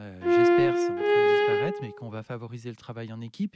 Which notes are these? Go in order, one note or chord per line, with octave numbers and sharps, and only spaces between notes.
F4
G#4